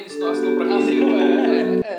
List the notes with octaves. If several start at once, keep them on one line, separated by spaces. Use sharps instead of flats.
D4 A4
G4
B3
F#4
B3 G4
F#4
D4 G4
B3
F#4
B3
G4
F#4
B3 A4
F#3